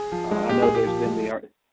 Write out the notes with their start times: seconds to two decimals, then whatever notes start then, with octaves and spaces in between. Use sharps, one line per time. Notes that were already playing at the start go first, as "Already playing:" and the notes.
Already playing: G#4
0.12 F3
0.31 G#3
0.49 A#2 G4
0.62 G#4
0.68 A#2
0.75 G4
0.87 F3
1.06 G#3